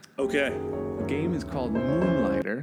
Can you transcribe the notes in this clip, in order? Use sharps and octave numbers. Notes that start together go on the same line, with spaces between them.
F#1 G4
F#2 D#3 F#3 G#4
F#1 C#5
F#2 D#3 F#3 C#5
D2
C#3 E3
D2 C5
C#5
C#3 E3 C5